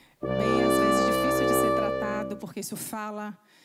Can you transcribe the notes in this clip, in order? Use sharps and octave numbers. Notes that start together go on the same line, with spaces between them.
C2 D5